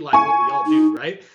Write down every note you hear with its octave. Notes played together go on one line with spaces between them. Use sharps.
G#5 C#6
D#4